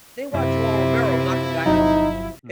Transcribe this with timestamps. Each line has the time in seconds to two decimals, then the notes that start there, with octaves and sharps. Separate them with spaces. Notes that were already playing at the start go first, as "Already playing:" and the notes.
0.34 F#2 C3 F3 E4
1.66 G1 F#3 D#4